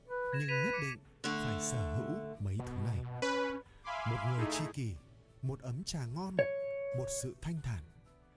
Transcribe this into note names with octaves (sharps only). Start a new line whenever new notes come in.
B4
G#6 A#6 E7
B4 B6 D#7 F7
D6 C#7
D3 A3
B2
C#4 B4
E5 F5 G#5 B5 C6 D6
A3 D#4 E4 G#4
C#5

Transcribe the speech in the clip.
nhưng nhất định phải sở hữu mấy thứ này. Một người tri kỷ, một ấm trà ngon, một sự thanh thản.